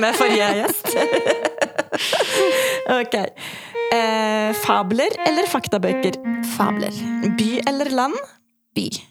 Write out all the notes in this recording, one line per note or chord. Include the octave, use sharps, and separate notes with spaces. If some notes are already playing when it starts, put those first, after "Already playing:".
G#4
A#4
C5
A#4
G#4
F4
C4
A#3
G#3
A#3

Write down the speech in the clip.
med forrige gjest. ok. Uh, fabler eller faktabøker? Fabler. By eller land? By.